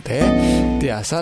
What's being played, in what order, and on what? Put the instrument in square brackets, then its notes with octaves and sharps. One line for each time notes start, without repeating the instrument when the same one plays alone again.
[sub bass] B1 [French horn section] G2 E3 C#4 [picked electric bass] B3 [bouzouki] A4 D#5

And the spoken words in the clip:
teh tiasa